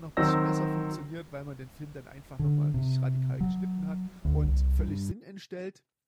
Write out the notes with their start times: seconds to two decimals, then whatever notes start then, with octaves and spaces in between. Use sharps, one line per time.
0.17 D#3 F#3 C4 E6 A#6
2.39 D3
2.74 C3
3.41 F#3
4.25 D2
4.44 C2
4.79 G2